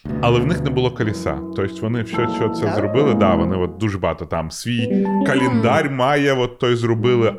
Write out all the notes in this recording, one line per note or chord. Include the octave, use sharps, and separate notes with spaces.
D2 B2
F#2 E3
B1 E3 A#3 E4 A5 E6
C5 C#5 D#5
B2 E3 G#3 A#3 C4
B3
G3
A5
C#4
B5
A2